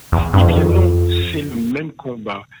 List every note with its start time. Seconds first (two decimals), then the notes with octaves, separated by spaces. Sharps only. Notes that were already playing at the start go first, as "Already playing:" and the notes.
0.12 E2
0.33 G2
0.40 F2
0.48 E2
0.56 F2